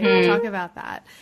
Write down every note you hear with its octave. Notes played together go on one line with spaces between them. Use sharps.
A#4